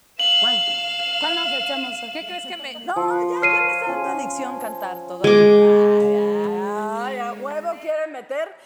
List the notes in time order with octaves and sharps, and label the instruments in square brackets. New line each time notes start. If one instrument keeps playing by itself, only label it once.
[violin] F5 E7 [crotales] F#7
[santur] F3
[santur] C#5 [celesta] F6 C7 D#7
[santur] C#4 F4
[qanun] G#3 D6